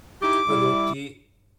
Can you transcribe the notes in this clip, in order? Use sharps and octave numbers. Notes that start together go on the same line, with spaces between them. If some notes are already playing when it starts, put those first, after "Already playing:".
D#4 E4 G4 D6
G3 E4